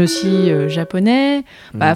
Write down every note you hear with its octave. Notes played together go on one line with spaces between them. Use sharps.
E4
C#5
G4
C#5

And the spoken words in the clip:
aussi euh, japonais, Mm.